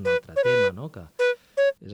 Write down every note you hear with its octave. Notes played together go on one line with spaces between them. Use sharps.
B4
C#5
B4
B4
C#5